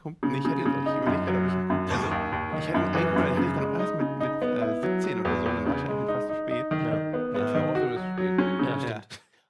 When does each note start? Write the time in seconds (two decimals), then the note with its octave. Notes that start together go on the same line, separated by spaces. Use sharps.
0.23 C#3
0.45 C#3
0.66 C#3
0.86 D#4
1.07 F#2
1.28 F#3
1.49 F#3
1.70 F#2
1.91 D#2
2.11 D#2
2.32 D#2
2.53 D#3
2.74 F#2
2.95 E3
3.16 F#2
3.37 C#3
3.57 G#3
3.79 D#4
4.00 C#3
4.20 D#4
4.42 B3
4.62 E4
4.83 F#3
5.04 F#3
5.25 E2
5.46 E2
5.66 C#3
5.88 G#3
6.08 D#4
6.29 D#4
6.51 D#4
6.71 D#3
6.91 D#3
7.13 B3
7.34 B3
7.55 D#3
7.75 F#4
7.96 F#3
8.18 F#3
8.38 C#4
8.59 C#3